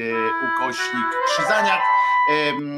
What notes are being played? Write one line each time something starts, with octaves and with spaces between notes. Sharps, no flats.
E4
F#4
E4
B4
C5
D5
E5
G5
A5
C6
B5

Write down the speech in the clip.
ukośnik Krzyzaniak, e,